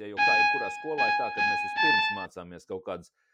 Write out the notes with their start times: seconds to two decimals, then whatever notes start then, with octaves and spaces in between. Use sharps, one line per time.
0.18 G#5
0.99 G#5
1.38 G#5
1.77 A5